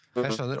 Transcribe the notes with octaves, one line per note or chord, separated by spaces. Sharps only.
B2
A2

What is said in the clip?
Jeg skjønner.